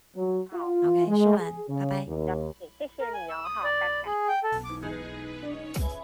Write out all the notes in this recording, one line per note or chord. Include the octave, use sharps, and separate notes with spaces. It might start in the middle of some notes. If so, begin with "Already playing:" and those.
F#3
F4
G#3
G#4
C#3
D#2
A#4
G#5
E6
D#6
D5
G#4
G5
A4
D6